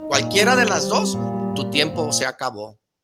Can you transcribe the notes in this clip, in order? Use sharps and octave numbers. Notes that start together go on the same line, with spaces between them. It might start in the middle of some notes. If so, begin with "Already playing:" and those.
Already playing: D#4
A#2
G3
C4
G3
G3
A#2
G3
A#2
C4
A#2